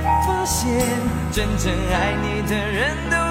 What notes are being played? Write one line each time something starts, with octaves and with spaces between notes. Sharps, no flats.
G5 G#5 A#5